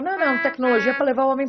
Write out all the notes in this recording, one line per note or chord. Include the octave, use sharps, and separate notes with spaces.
E4
C#4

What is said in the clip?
"Não, não, tecnologia para levar o homem